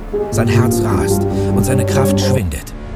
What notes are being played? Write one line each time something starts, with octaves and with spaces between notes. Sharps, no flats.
G#3 G#4
A#2
G4
A#2
F4
F3
G2 G4
G3 F4
G2 G4
G3 G4
G2 C#5
G3
C#5
G2
C5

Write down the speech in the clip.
Sein Herz rast und seine Kraft schwindet.